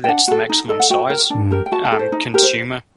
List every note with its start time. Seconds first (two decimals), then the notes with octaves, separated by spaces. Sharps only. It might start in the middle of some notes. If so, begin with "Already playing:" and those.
0.04 G5
0.08 D4 F#5
0.28 F#4 A4
0.49 D#4
0.69 A4 D#5
0.80 F#5
0.90 F#4 G5
1.10 A#4
1.30 D4
1.51 G4 A#4
1.66 G5
1.72 F#4 A5
1.85 A5
1.92 A4
1.99 C5
2.12 D#4
2.34 G4 A#4
2.43 C5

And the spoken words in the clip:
That's the maximum size mm. um, consumer.